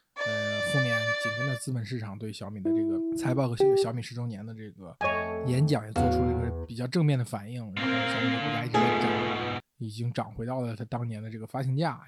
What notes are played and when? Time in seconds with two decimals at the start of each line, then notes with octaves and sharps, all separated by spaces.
0.17 D5
2.65 E4
3.60 G4
5.01 F2 A3 C#5 D#5 G#5
5.96 E2 A2 F#3 F#4 F5
7.77 A#3 C4 F4 A#4
8.42 D3
8.74 G#2 B2 A3 B3 F4 G#4